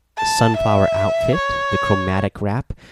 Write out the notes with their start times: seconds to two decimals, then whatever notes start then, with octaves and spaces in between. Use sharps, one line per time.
0.18 A5
0.57 E5
1.35 C#5